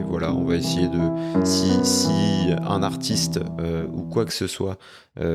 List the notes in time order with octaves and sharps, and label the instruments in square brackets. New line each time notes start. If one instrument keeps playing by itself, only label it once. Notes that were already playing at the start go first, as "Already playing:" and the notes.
Already playing: [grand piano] C2 E3
C3
E3
E4
F#2
B3
E3
E3
C3
E2
E3
E2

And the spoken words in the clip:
Voilà, on va essayer de si un artiste euh, ou quoi que ce soit